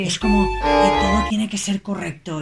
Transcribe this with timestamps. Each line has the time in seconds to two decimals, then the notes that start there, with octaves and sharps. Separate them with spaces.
0.22 G1 F#4 A5 D7
0.61 D3 G#4 A#4
0.96 C#2 F4 B6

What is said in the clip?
Es como eh, todo tiene que ser correcto.